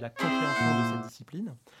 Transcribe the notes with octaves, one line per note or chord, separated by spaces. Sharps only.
C4 E4 G#4 C5 D5
A#2 A#3 F#5